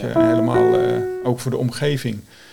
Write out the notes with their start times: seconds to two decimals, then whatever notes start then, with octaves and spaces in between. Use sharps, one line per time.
0.16 E4
0.54 F#4